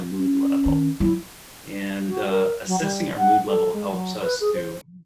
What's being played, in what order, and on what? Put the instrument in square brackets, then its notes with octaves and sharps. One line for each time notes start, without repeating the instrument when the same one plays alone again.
[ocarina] C#4
[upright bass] D#3
[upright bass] F#3 [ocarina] E4
[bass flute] F#4
A#4
F#3
G3
F#5
A4
G#3
F#3
B4
G#4
C5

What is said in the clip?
mood level? And uh, assessing our mood level helps us to